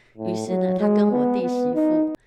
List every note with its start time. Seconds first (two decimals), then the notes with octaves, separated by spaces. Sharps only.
0.18 A2
0.48 F#3
0.80 G#3
1.11 B3
1.43 B3
1.75 D#4